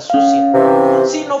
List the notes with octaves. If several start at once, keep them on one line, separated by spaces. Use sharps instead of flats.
C#4 F5
C3 E3